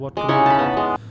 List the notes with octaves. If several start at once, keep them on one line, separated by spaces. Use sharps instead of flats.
G#3 D6
C#3 D#4 E4 C#5
A5 B5
B3
G#3